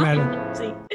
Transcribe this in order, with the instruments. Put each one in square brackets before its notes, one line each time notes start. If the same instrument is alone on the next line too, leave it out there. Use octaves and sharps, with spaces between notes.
[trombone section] A2 C#3 F3 [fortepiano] B3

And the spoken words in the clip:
Claro. Sí.